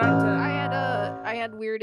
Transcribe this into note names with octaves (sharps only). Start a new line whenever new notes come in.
A1 F6